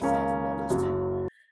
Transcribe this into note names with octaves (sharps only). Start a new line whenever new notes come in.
C#2 C#3 A#3 C#4 A#4
F#1 F#2 F#3